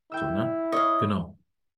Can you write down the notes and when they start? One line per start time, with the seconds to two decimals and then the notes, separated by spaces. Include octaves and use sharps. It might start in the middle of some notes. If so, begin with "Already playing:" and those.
0.12 E4 G5 E6
0.72 C#5 D#5 F5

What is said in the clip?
So, ne? Genau.